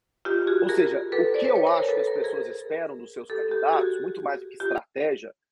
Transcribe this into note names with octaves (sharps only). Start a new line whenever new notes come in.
F4 G4
F#4 G#4
G#4 A#4
A4 B4
C5 D5
B4 C#5
B4 C#5
A#4 C5
A#4 C5
A4 B4
B4
A#4
A4
G#4 A#4
G4 A4
G4 A4
F#4 G#4
F4 G4